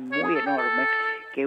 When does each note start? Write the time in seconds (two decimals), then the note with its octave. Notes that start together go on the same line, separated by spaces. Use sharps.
0.12 C#5
0.24 G#4
0.35 A4
0.46 G5
0.58 A4